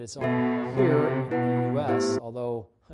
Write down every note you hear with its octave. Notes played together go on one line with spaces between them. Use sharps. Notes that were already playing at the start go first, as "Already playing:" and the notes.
B2 F#4 A4 E5
C3 F#4 A4 C5 E5
B2 E4 B4 F#5
A2 B3 E4 G4 C5 E5